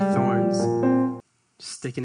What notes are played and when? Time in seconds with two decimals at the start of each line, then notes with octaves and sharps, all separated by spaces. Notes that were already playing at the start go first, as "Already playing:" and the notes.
Already playing: G3 G#3
0.12 A#2
0.36 F3
0.59 A#2
0.83 C4